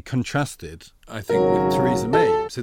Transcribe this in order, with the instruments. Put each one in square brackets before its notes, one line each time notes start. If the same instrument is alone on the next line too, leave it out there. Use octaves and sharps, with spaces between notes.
[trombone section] G#1 C#3 F#3 [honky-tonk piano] A#4
[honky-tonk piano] A4